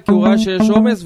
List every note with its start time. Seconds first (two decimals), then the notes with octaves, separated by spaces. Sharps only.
0.08 G#3
0.26 A3
0.60 A3
0.76 A3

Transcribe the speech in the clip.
כי הוא ראה שיש עומס,